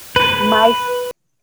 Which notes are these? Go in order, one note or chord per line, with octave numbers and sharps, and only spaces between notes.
B4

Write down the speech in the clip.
mas